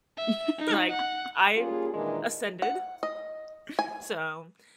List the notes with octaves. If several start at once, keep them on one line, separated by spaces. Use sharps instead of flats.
E5
D#4
F#5
G3 A#3 C#4 F4 G#4
A#2 D#3 E3 G#3 D4 A#4
F#5
D#5
G#5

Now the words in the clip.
like I ascended. So